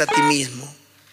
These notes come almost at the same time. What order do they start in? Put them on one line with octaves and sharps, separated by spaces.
G#5 A4 A#5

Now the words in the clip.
a ti mismo.